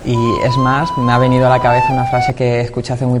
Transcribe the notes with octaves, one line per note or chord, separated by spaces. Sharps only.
B5
C6
B5
B5
C6
B5
C6
B5
B5
A5
G5
F#5